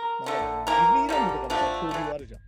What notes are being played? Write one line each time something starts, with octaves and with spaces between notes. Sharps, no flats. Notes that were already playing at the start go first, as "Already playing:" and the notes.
Already playing: A#4
D3 A3
E3 A#3 A#4
D3 G3 A#3
D3 F3 A3 D4
E3 A3